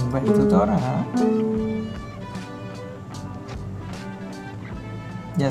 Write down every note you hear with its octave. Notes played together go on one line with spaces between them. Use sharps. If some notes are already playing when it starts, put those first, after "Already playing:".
A3
G#3
B3
A3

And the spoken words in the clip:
ver tutor, ajá. Ya